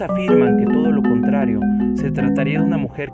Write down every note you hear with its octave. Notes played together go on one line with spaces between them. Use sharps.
F#3
B3 G#4 B4
G#3
B3 F#4
G#3
B3 F#4
G#3
B3 F#4
G#3
B3 F#4
D#3
G#3 C#4 B4
D#3
G#3 C#4 B4